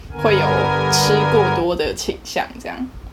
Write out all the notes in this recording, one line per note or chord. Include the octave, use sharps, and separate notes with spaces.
G2 D3 B3 A#4 G#5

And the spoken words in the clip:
会有吃过多的倾向这样。